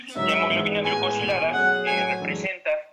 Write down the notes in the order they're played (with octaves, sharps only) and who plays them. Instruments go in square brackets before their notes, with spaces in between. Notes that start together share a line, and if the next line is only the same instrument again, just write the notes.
[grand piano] G#2 F#3 C#4 [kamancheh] E5
[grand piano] G#2 E3 G#3 B3
[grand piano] A2 G#3 B3 [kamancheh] G#5
[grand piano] E2 B2 A3 [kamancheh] G#5
[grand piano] F#3 A3 C#4 G#4 [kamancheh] F#5
[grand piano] A2 F#3 C#4 F#4 A4 [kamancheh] G#5
[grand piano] F#2 E3 G#3 D4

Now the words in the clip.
La hemoglobina glucosilada eh, representa